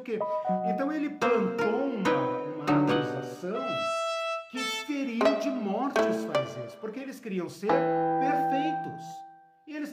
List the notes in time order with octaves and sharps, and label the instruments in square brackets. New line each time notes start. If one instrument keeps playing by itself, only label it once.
[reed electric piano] D#5 B5
F#3 D#5 F#5
[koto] A#3 C4 C5
F4 A#4
C4 D#4 B4 C#5 D#5 G5
D3 F#3 D#4
B2 G4 C#5 D#5 F#5
[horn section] E5
A4
[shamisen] G#3 E5
A3 E4
D5
[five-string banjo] E3 [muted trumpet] G5